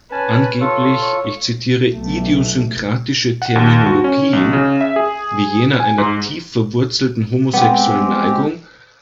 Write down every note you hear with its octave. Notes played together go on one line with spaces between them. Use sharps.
C#4 B4 G#5 A5
F4 A4 C#5
C#5
B1 A3
F#5
D#2
F#4
C#4
B1
C#3
E5
G#4
G#5
G#2
G#3 B3 C4 G4